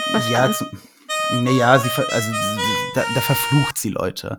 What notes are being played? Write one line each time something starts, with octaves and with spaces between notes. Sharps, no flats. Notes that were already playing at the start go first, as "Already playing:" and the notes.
Already playing: D#5
D#5
C#5
C#5
D#5
D#5
E5
D#5
B4
A#4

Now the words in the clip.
Was ja zum, naja, sie ver- also da, da verflucht sie Leute.